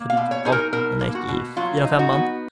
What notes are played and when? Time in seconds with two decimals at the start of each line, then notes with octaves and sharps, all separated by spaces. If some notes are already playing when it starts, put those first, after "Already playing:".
Already playing: A#3
0.10 F5
0.17 B2
0.31 C#5
0.45 D#4 G#4
0.52 A#4
0.73 B2 A#4
1.01 A#3
1.15 F#4
1.28 B2
1.57 F#3 F4
1.84 D#4
1.99 F#4
2.12 B3